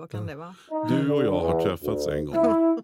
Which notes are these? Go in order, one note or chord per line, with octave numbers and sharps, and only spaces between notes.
D#4
D3
E2
D2
E4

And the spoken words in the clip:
vad kan det vara? Du och jag har träffats en gång.